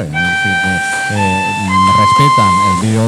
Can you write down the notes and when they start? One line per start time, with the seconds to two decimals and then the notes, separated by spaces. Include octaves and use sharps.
0.15 G5
1.17 A5
1.69 C6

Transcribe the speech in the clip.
Es decir, que eh, respetan el vídeo